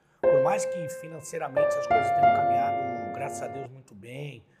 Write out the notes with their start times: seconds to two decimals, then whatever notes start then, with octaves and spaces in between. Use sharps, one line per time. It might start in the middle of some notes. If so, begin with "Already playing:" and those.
0.23 C5
1.56 D5
1.90 F5
2.23 F5